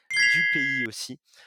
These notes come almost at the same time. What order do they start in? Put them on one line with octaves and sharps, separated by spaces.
C7 G7 G#6 B6 F7